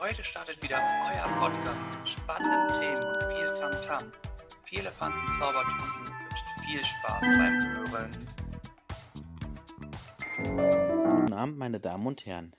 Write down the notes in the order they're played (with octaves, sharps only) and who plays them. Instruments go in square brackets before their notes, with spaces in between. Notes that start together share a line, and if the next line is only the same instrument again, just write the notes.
[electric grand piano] D2 [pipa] E5 G#5
[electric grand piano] G#2 C3 E3 [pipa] G#3 A#3
[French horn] G3 [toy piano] D#4 A#5 [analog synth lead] F#6
[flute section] G4 C6 E6
A5
[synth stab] B3 G6 B6
[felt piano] C7
F#1
D5
E4
B1